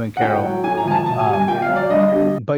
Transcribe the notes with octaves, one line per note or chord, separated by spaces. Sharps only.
F#5
A2 G5
F#3
A2 G#5
A#5
F3 G#5
A5
B2 A5
G#5
G3
G#5
A#2 G5
F5
F#3
D5
G2 D#5
D3 G3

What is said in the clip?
and Carol. Um, but